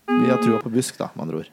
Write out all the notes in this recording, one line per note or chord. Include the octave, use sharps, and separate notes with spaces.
B3 G#4
A#3
A#3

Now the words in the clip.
vi har trua på Busk, da, med andre ord.